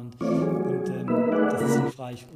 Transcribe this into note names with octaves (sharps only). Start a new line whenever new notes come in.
E3 A3 C4 F4 C#5 D5
F#3 G#4
A#3 D#4 B4 E5
A3 G#4 D5 F#5
C#3 A#3 F4 A#4 F#5 B5